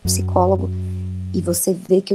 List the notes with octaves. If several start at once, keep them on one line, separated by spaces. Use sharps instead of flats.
F#2 F#3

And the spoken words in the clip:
psicólogo, e você vê que